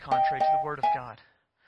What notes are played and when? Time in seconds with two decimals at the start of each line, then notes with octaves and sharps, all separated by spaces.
0.11 D#5 G5
0.40 D#5 G5
0.83 E5 G#5